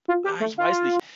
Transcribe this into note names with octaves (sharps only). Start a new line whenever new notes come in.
F4
G4
A3
F4